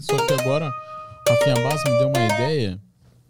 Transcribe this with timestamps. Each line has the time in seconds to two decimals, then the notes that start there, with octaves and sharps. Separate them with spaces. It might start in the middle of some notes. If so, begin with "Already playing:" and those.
0.09 G#4
0.18 A#4
0.28 C5
0.38 D#5
1.27 D5
1.41 A#4
1.56 A#4
1.71 D#5
1.86 D5
2.15 F4
2.29 D#4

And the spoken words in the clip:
Só que agora, Rafinha Bass me deu uma ideia.